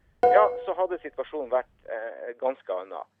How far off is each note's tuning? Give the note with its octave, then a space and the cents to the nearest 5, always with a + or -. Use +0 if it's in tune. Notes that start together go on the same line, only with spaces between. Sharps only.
B4 +0 F#5 -30